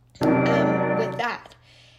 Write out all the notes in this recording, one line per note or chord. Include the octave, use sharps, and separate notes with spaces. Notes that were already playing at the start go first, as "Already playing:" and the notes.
F2 C3 D#3 F#3 C#4 D5